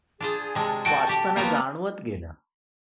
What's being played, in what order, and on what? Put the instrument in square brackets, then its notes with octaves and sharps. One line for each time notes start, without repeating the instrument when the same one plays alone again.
[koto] D4 F4 C5 [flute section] G#4
[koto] C3 G#3 [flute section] A5
[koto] F#4 A4 [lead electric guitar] G5
[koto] G4
[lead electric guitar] A#3 B3 [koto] F4 A#4 C#5